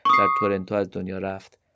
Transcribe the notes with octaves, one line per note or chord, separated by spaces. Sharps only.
C#6 D#6 C7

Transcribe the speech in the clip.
در تورنتو از دنیا رفت